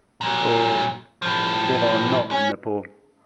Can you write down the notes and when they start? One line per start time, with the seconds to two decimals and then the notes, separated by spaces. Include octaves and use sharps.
0.21 A#2 F#3
1.22 A2 F3
2.31 C#4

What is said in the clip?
og det var navnet på